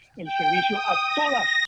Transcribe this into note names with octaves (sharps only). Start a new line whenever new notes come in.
G5
D#6
A#6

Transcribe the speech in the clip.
el servicio a todas